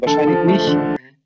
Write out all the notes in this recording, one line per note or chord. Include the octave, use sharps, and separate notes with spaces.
D3 A4
F3
A3
D3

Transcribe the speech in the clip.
Wahrscheinlich nicht. Mhm.